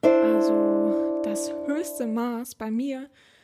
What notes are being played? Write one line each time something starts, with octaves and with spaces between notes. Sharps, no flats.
D4 E4 C5